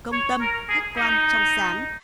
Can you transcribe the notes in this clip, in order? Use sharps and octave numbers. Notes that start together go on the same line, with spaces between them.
C#5
A#4
G#4
D#4